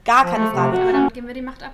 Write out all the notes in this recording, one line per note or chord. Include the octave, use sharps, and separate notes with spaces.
F3
A3
C3
F#4
C#4